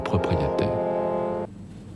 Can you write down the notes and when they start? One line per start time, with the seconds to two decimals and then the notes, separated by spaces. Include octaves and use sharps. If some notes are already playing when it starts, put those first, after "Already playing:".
Already playing: F2 C3 F3 G#3
0.18 A#4